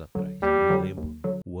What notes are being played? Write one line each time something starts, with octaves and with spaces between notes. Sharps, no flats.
D3 F#3
D#2 G3
D3 F#3
D#2
D3 F#3